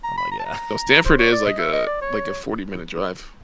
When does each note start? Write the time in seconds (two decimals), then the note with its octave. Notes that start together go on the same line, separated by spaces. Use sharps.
0.04 A#5
0.18 B5
0.31 A#5
0.39 A5
0.45 A#5
1.05 C5
1.18 C#5
1.32 D5
1.45 D#5
1.59 E5
1.73 D#5
1.86 D5
2.01 C#5